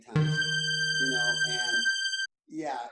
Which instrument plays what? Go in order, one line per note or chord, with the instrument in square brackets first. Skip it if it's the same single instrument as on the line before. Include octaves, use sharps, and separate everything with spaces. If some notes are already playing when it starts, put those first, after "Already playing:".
[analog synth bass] D#3 [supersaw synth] G6